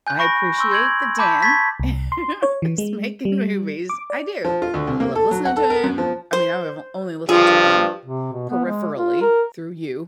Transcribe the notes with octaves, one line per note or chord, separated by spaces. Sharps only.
G#5 F#6 G6
B5 C#6 A#6 D7
C6 C#6 E6 G6
C6 G6 G#6 D7 F#7
A5 B5 D6 G6 B6
B5 C#6 D6 G#6 A6 B6
C2
C6
C#5
E3
G#3
G3
D6
D5
F3
F4
D2
C2
A#3
A4
F#3
F#5
A4
A#4
F#2
F3
C5
G2 F3 F4 G#4
C3
B2
B3
G#3
F4
A#4